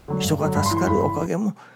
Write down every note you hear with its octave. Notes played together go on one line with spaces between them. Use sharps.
D3 F#3
G2
D3 F#3
G2 B5
C6
E3
C6
G2 B5
E3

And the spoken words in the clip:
人が助かるおかげも